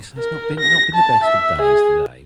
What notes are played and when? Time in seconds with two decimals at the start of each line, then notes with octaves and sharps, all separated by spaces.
0.18 A#4
0.60 A#6
0.95 A5
1.24 E5
1.62 G#4